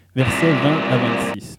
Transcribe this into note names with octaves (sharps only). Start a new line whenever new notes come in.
C2 A#2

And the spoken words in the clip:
versets 20 à 26.